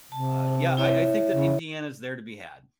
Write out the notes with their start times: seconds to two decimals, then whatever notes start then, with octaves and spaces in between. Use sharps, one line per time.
0.12 C3 A5
0.77 E4 C#5 E5
1.32 C#3